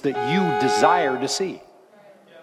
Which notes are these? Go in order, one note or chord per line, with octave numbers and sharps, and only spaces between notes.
G#4 F#5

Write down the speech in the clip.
that you desire to see.